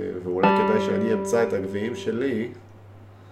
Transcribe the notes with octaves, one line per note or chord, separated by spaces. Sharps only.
G3 A5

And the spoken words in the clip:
ואולי כדאי שאני אמצא את הגביעים שלי